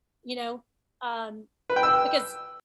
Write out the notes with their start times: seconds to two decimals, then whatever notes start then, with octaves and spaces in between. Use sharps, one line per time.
1.70 B4
1.76 G5
1.83 E6